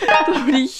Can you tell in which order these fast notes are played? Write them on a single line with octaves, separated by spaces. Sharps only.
G#5 D#5 A#5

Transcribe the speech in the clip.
取